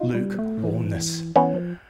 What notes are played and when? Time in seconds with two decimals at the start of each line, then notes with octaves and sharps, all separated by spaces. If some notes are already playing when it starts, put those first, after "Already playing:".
Already playing: D#4 F4
0.14 G3
0.39 A3
0.64 E3
1.36 E3 B3 C#4
1.54 F3